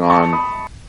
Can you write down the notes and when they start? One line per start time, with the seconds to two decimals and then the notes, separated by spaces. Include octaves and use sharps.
0.10 A5 C#6
0.33 B5 D#6